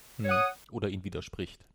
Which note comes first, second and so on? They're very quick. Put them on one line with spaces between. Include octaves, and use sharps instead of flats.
C#5 F#5 D#6